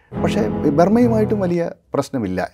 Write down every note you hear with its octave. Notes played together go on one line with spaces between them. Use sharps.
G1 F2 E3 G#3
F2 B2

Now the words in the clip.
പക്ഷേ ബർമയുമായിട്ടും വലിയ പ്രശ്നമില്ല.